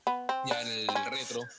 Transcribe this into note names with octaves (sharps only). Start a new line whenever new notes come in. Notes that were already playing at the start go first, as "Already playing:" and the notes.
B3
C4
D4
C4
C#4